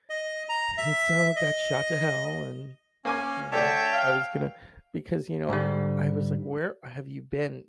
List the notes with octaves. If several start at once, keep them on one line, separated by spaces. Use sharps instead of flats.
D#5
A#5
E5
D#5
A#3 C#4 G#5 D6
D3 A3 D4 C#5 E5 G5 A5
F5
G#2 D3 G3